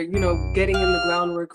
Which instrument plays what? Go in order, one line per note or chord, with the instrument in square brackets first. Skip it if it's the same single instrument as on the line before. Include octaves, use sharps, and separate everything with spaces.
[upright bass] B1 [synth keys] F#2 D7
[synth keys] G4 [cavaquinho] F5 [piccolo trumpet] F6